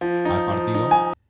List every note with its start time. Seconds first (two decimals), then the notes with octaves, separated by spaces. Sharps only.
0.01 F3
0.25 D#4
0.51 F3
0.75 D#4
0.91 G#5